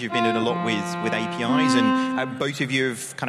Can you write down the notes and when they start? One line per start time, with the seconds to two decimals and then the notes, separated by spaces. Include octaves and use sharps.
0.11 F4
0.46 F3
1.46 C4